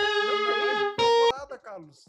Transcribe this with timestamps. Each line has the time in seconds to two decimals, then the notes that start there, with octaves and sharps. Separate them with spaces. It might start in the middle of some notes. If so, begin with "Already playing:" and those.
Already playing: G#4
0.99 A#4